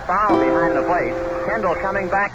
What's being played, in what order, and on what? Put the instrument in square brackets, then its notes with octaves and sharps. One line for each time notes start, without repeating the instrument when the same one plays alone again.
[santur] F3 F#5 C6 [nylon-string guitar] E4 G4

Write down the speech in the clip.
foul behind the plate. Kendall coming back